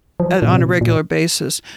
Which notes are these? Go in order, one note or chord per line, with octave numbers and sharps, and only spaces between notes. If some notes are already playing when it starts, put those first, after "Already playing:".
F3
A#2
C3
A#2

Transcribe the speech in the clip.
on a regular basis.